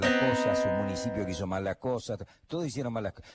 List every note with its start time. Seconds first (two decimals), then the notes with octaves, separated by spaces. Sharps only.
0.02 B3 C4 D#4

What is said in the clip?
las cosas, un municipio que hizo mal las cosas, todos hicieron mal las cosas.